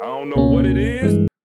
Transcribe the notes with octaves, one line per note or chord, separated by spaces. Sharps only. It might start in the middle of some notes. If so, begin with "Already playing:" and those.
Already playing: A#4
C#2 B2 A#3 C#4
G2 E3 G#3